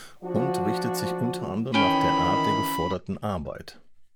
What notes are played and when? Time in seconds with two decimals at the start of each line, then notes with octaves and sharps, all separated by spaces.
0.23 F3 D4 F#4
1.74 D#3 E3 C#4 G5 B5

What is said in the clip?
und richtet sich unter anderem nach der Art der geforderten Arbeit.